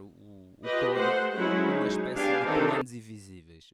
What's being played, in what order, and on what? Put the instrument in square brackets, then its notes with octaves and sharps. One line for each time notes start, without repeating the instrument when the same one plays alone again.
[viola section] F4 G4 B4 D#5
A3 C5 F#5
F#3 G#3 C#4 E4 F#4
D#4
B3 D4 G4 F5 G#5
D#3 C4 D4 D#4 A4 A#4